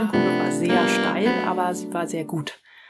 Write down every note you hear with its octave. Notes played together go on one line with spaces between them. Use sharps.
C3 F3 A3 B3 D4 F4
G3 A#3 B3 D4 F4
F#3 A3 B3 D4